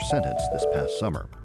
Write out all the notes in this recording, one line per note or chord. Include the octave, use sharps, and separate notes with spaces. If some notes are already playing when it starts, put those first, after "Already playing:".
Already playing: E5 A5
D5 F#5
E5
F#5
B4 E5
A4 D5
B4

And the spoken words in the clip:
sentenced this past summer.